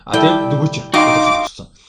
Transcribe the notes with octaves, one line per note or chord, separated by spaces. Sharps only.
G3 E4 A4 G5
D#4 F#4 F5 G5 C6 D6